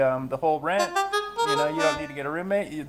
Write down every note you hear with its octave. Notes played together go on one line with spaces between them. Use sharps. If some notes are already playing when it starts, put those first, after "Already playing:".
F4
G4
G#4
A#4
G#4
A#4
D4